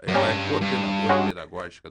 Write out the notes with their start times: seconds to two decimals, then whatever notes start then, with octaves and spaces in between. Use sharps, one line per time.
0.08 F#2
0.14 G2 G3 A#3 C#4
0.62 G2
1.09 G#3 C#4 F#4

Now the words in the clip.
Ela é coordenadora pedagógica